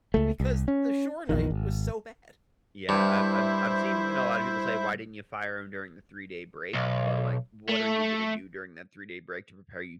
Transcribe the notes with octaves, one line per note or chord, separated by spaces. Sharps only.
C#2 A3
C2
C#4
A#1 E2 D#3
G#1
G2 E4 C5 E5
B1
A3